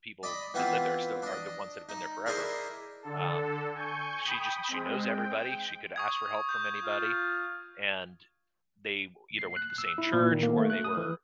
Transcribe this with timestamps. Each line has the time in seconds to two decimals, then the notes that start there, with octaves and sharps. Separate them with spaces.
0.23 D5 D#5 B5
0.54 E3 B3 C4 E4 F4
1.22 D4 D#5
1.89 D#4
2.26 D4 E4 G#4 A#4 C5 D#5
3.03 D3 A4
3.75 G#5 C#6 G6
4.24 G5 B5 D#6
4.69 G#3 C4
5.07 G5
5.96 C#6 D#6 G#6
6.49 C#6 G6
6.84 F4
9.39 C7
9.57 F#6
9.78 E6
9.98 E4
10.13 A#2
10.31 D#3
10.43 A#3
10.58 A3
10.70 F#6
10.85 D#6
10.97 E3